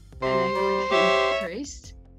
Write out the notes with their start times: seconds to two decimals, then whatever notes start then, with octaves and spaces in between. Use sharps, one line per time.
0.22 C3 C5
0.55 G3
0.91 G4 C#5 E5